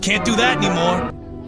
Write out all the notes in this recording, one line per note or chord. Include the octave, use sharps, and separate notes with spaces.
F2 F#3 D#4 C5
F#3 C4 F4
D3 D4
A4 B4 D5 E5 F#5 G5
A#3 A4 A#5 D6 E6
B2 A#3 D#4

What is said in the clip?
Can't do that anymore.